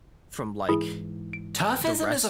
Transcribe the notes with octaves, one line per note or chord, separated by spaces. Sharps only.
G#2 E3 E4 G#4
D7